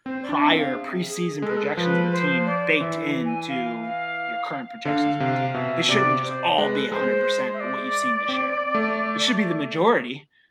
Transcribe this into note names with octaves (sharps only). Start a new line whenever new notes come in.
C4 C5
D5
D4
E5
C4
F5
G#4
G#4
G#3 A4
B4
A4
F3 B4
C5
D5
E3 E5
G#5
F5
F5
D3 F5
C3 F5
B2 E5
C3 D5
C5
G#3 B4
A4
B4
G#3 C5
E5
D5
C4
A3